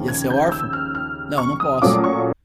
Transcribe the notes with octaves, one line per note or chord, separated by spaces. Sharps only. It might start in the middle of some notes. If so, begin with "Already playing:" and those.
Already playing: D#2 C#3 F3
G#6
G6
E6
F6
F6
C#6
D#6
A#2 F#3 A3 C#4 F4 D6
C#6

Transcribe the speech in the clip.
Ia ser órfão? Não, não posso.